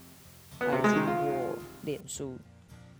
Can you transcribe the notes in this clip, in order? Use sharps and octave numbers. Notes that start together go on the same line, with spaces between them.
B3
C3
G#3
D#3
F4